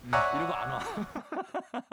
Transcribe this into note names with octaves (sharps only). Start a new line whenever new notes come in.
C#5 D5 E5 F#5 G#5 A#5